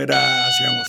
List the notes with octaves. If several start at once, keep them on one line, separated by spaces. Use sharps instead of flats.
F#5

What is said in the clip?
era, hacíamos